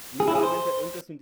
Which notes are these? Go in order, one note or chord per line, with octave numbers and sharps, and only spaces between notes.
G#4
E4
G#4
C5